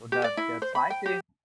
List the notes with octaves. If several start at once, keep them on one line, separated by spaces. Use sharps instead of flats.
G4
D5
E4
C5
B5
G5
G4